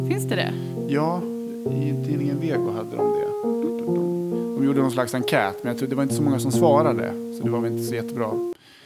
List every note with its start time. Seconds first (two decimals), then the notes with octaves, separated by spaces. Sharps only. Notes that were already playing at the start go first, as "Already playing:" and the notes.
Already playing: C3 F3
0.32 F3
0.76 A#3
1.21 A#3
1.65 C3
2.10 F3
2.54 F4
2.99 G#4
3.43 A#3
3.87 F3
4.31 A#3
4.75 F4
5.21 G#4
5.64 A#3
6.09 A#2
6.53 A#2
6.97 A#3
7.43 A#2
7.87 A#3
8.31 F4